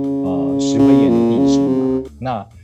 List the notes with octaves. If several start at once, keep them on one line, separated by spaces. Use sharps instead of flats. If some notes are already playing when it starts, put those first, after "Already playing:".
Already playing: C#3
C#3
A#2
C#3
C3